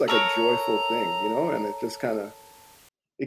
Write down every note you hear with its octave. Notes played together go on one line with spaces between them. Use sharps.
A4 A#4 C#5 A#5